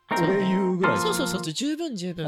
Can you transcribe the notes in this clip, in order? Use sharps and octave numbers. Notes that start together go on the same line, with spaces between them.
A3 C4 D#4 A#4
F3 A#3 F4 A4 C5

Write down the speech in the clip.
そうね。俺言うぐらいですそうそうそう十分十分。